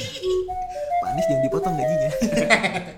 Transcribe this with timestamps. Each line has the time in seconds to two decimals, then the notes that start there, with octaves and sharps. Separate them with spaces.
0.22 F#4
0.48 F#5
0.75 D5
0.90 F5
1.05 F#5
1.17 E5
1.51 G4
1.63 F#5
1.81 D#5
2.11 C5
2.26 D5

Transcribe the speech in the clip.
Pak Anies jangan dipotong gajinya.